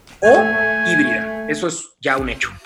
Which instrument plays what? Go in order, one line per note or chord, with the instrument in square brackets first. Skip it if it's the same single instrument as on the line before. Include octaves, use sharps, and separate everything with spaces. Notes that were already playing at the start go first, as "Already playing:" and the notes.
[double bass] A3 [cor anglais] G#5